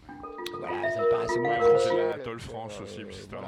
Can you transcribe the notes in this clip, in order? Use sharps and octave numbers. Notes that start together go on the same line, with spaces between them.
D4
A4
F4
A4
F4
E5
A#4
A4
F4
F5
A#4
C5
F4